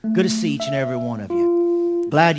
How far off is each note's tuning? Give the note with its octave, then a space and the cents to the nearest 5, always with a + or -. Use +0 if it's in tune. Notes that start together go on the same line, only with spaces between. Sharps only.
A3 +5
E5 +10
F4 -20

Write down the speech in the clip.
Good to see each and every one of you. Glad